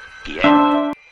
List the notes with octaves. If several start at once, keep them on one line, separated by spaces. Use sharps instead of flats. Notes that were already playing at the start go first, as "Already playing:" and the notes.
D4 C5 E5